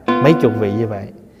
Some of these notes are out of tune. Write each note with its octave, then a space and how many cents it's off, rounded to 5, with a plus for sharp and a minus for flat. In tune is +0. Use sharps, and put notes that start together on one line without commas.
B3 +0 F4 -15